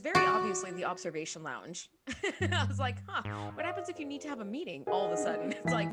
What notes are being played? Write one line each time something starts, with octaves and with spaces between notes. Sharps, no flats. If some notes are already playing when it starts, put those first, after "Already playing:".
F#4 D5
G2
G#2
D#5 F5
F2
B2 D#3 G#4 D#5 F#5
E3 E5 B6